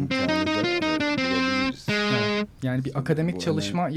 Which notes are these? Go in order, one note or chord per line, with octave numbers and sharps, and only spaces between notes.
C4
D#4
D#4
F4
D#4
D4
C4
G#3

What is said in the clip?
imkanı da e, bulabiliriz. Evet. Yani bir akademik Bu çalışma önemli.